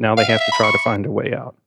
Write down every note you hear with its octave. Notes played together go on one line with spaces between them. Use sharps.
F5
E5
E5
B5
C#6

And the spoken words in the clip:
Now they have to try to find a way out.